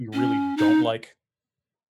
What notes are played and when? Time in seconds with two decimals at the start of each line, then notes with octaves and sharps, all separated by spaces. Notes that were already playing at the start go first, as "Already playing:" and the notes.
0.13 C#4
0.57 D#4